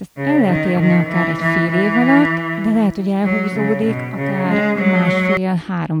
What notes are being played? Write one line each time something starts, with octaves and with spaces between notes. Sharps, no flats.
C#3
D#3
D#3
E3
E3
E3
F#3
C#3
B2
C#3
G#3
F#3